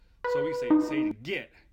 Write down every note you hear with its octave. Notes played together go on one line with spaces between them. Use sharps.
B4
D#4